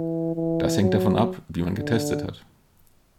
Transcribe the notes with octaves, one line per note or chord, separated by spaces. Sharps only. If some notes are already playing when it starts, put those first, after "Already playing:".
Already playing: E3
E3
F#3
D3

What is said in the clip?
Das hängt davon ab, wie man getestet hat.